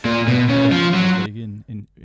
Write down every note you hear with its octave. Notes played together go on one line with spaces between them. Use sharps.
A#2
B2
C#3
F3
F#3